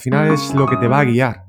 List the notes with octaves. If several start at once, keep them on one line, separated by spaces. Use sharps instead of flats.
G#3
C#3 C#6
F#2
C#6
F#2 D#6
G#3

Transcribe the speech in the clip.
final es lo que te va a guiar